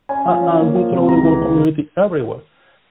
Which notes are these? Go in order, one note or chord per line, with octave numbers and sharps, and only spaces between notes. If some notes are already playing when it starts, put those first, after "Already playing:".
C#4 G#5
F3
C#4
A#3
F3
C3
C#2 A#5
E3
C#3